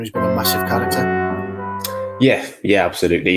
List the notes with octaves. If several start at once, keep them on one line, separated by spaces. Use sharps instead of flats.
F#2 C5
F#4
F#2
G2 F#4
F2
F#2
G2
B4
C5